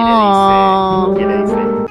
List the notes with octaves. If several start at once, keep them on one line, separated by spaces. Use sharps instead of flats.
F#3 G3
G#3 G4
A#3 A4 A#4